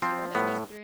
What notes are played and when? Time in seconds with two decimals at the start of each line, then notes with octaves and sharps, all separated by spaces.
0.02 F3 C4
0.35 A2 B3